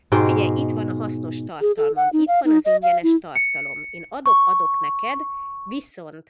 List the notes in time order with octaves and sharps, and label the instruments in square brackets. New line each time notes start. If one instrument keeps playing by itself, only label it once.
[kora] G#2 B2 G#3 G5
[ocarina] G#4
A4
F#5
D#4
F5
D#4
D#5
F5
E4
[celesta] C#7
C#6